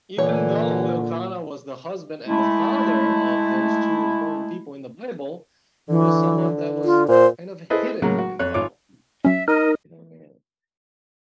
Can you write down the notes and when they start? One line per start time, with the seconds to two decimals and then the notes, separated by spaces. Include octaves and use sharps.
0.18 A#2 D3 E3 C#5
2.28 G#3 A3 E4
5.89 D3 E3
6.85 F4
7.08 A#2 C5
7.70 E4 G#4 A4 B4 C5 D#5
8.02 A2 C#3 F#3 G#3 A#3
8.19 F#4
8.39 F2 C#5 F#6
8.54 G#1 F4 C#5 D6
9.25 F#3 C#4 E5
9.48 D#4 A#4 D#5